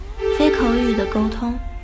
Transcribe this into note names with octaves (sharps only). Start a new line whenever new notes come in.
G4 A4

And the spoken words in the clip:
非口语的沟通，